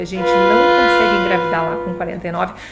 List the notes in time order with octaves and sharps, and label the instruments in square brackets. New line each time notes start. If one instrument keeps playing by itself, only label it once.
[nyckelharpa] F4 B4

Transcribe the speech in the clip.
a gente não consegue engravidar lá com 49,